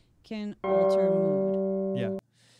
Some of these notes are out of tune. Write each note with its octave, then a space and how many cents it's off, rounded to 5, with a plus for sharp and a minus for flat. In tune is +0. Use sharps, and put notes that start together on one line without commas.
G3 -25 F5 +0 C6 +40